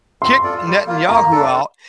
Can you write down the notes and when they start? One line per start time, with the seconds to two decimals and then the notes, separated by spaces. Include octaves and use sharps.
0.22 C4 C6
0.43 F4 A4 D5
0.66 G3
0.87 A#3 F4
1.09 A#3 A#5
1.32 D4 A4